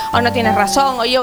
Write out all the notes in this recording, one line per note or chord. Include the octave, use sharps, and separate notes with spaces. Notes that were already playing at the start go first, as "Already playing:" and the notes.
Already playing: A5
G2
F#3 G5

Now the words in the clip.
o no tienes razón, o yo